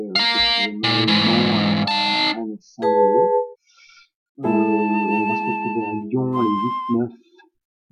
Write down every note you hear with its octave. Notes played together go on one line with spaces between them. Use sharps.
F5 A#5
A#2
G#2 E3
D#4 A5
G#4 B4 A5
G#3 E4 G#4 A5
C6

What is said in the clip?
respectivement au Mans, à Rennes et Saint-Malo, euh, on va se retrouver à Lyon les 8-9